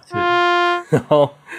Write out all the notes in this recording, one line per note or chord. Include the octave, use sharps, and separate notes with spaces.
F4